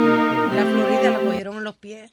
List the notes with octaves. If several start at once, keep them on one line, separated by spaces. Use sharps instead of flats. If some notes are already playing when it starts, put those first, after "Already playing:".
Already playing: A#3 D#4 A#4
A3 C4 G4